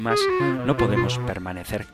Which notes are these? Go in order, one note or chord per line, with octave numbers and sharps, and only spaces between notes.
G#4
G4
F#4
C#3 F4
C3
B2
C3
B2 F4
F4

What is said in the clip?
más no podemos permanecer